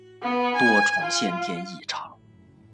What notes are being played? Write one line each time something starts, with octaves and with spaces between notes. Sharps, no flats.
B3
G#5
F4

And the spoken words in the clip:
多重先天异常，